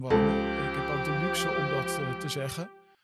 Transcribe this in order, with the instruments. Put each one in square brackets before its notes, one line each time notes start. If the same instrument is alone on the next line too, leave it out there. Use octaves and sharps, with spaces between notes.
[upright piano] C#2 [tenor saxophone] F3 [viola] G4 [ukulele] A4